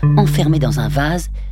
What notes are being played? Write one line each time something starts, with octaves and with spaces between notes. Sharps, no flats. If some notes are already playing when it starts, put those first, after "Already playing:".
D3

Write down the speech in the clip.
enfermé dans un vase